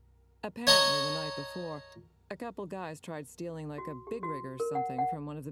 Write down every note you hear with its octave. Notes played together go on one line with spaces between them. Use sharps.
C#5 D#5 A5 A#5 C#6 D#6
F#4
G4
F#4
A#4
F#5
F#5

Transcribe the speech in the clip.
Apparently, the night before, A couple guys tried stealing like a big rig or something from one of the